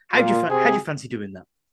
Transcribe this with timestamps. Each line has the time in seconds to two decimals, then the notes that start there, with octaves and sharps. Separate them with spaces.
0.13 A#2 F4
0.49 C3 G#4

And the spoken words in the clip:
How do you fa- how do you fancy doing that?